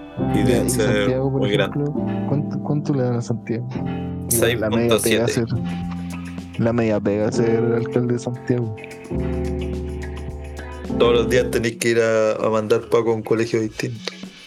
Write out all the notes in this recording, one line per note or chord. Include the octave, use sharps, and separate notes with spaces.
C2 C3 F3 C4
A2 G3 D4 F4
F2 C3 F3 A3 D4
F2 F3 C4
C3 A3 F4
D2 C3 F3 C4
C2 C3 A3 C4